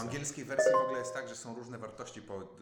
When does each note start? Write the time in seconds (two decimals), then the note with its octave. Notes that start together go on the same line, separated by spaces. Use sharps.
0.59 D#5
0.66 C5
0.74 C6